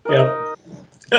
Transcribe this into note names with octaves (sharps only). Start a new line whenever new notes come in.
D#4 A#4 D#5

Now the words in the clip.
Yep.